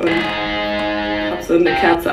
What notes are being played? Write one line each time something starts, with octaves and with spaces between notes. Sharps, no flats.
G#2 G#4
C3 C4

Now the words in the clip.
und habe so eine Kerze